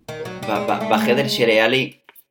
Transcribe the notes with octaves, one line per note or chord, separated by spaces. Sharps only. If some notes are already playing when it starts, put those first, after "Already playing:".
D#3
F#3
G3
G#3
G#3
A3
G#3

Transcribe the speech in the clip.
בחדר שלי היה לי